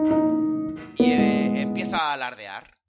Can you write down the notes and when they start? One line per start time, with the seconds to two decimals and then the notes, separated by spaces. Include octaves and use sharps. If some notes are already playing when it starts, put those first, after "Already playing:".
Already playing: D#4
0.11 D#4
1.00 B3
1.18 G#3